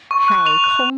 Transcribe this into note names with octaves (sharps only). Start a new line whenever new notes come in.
C#6
F#6
C#6 F7
F#6